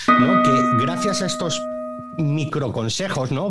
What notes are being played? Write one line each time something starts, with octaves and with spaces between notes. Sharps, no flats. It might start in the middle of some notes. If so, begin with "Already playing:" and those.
B3 D#5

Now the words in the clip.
¿no? Que gracias a estos microconsejos, ¿no?